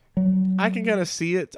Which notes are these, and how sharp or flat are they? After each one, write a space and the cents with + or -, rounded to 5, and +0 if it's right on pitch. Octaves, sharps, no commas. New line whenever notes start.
F#3 +25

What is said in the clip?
I can kind of see it.